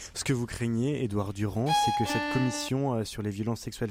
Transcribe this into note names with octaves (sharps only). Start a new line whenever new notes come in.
G#5
D4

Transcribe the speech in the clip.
Ce que vous craignez, Édouard Durand, c'est que cette commission euh, sur les violences sexuelles